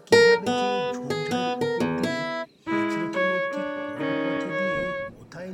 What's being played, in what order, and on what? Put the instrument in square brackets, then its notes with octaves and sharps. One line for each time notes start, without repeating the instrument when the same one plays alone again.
[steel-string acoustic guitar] A#4
B3
G#4
B3
A#4
E2
E4
[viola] G#3 E4
C#5
D4 C#5
D#3 C#4
C#5